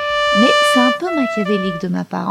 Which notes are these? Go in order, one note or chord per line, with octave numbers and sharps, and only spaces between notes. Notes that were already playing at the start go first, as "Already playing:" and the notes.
Already playing: D5
E5
D5